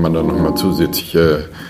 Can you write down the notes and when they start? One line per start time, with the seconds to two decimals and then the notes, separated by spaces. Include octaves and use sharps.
0.18 F4
0.23 F#3
0.29 A#3
0.34 D4
0.39 C#4